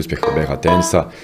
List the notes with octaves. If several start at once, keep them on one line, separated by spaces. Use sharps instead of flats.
A#3
E4